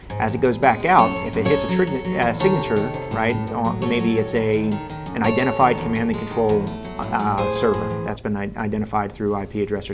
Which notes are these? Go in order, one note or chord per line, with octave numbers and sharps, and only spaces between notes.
G#2
E2
E2
G#3
E2
F#2 A4 C#5
F#2
F#2
A4 C#5
F#2
F#3
F#3
F#3
E2
D#3 A4 C#5
C3
D#3
C3
A2
A2
A2
F#3
A3 A4 C#5
F#3
D#2
D#2
D#3
D#3
D#3
F#2
A3 A4 C#5
E2
D#3
E2
E2
G#3
D#3
E2
A3
F#3
A2
A2
A2 G#4 C5
E3
A2
E3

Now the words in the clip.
as it goes back out, if it hits a trig- uh, signature, right, uh, maybe it's a an identified command and control uh, server that's been i- identified through IP address or